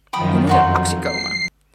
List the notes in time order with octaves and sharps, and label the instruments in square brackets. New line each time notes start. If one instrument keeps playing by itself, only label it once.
[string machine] F#2 D#3 F3 [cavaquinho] G5 B5 D#6
[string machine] F2 [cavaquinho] D#4 F#4 C6
[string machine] C7